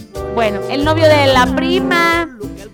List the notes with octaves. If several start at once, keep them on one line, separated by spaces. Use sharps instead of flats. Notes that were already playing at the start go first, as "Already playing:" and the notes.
B2 G4
G#2
E3 F#3 C4
A3 C#4 G4